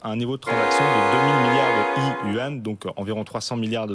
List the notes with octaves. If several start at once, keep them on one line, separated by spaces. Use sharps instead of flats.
B3 C#4 F4 G#4 A#4